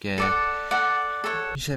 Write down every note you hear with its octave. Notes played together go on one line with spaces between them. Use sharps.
A4 D5 F#5
A4 D5 F#5
A4 C#5 F#5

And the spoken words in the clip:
که میشه